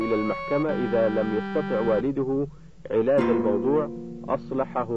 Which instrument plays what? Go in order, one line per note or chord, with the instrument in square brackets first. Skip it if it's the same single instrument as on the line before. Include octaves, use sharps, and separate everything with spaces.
[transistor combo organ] C#5
G3
[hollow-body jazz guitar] A#3 F4 F#4 B4 C5